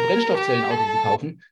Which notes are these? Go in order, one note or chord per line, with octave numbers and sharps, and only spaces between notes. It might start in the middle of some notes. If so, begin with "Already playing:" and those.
Already playing: A#4
G4
A4